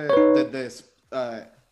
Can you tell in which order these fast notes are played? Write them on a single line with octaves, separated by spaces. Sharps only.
C#5 B4 D#4